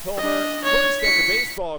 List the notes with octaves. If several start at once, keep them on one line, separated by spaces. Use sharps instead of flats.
D4 D#5
C#5
B6 C#7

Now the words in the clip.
homer, first at the baseball